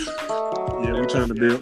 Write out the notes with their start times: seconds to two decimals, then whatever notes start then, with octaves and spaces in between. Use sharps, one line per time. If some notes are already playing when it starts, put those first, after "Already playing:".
0.07 D#5
0.29 A3
0.52 F#3
0.73 F#3
0.97 B4